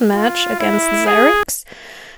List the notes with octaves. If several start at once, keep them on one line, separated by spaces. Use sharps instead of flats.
F4
E4
G#4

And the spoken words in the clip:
match against Xerix.